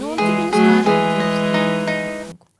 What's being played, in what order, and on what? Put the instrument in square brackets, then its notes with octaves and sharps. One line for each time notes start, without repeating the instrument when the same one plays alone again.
[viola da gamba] E3 G#3 [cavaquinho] G#4
[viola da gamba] F#3 A3 [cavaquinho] G#4
[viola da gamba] E3 G#3 [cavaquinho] G#4
[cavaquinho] D#5
D#4
D#4